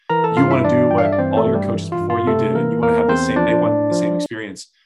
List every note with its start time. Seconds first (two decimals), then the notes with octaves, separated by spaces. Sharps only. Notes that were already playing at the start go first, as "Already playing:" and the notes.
0.10 E3 A#4 A#5
0.24 A4 A5
0.37 G2 F4 F5
0.50 E4 E5
0.65 E3 D4 D5
0.91 G2 G5
0.98 F5
1.05 E5
1.12 D5
1.18 E3 C4 C5
1.37 A3 A4
1.46 G2
1.55 G3 G4
1.74 E3
1.92 F4
2.01 G2
2.10 F4
2.27 C3 A3 A4
2.55 E3 A#3 A#4
2.82 E2 A#3 A#4
3.09 E2 C4 C5
3.36 F3 D4 D5
3.64 A2
3.91 F3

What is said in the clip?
you want to do what all your coaches before you did, and you want to have the same. They want the same experience.